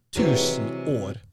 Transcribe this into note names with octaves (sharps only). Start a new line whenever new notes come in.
C3 E3 F#3 G#3